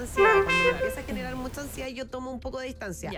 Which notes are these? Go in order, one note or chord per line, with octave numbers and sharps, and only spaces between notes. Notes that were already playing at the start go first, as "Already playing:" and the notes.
G4 C5
A4
G4
C5
B4
C5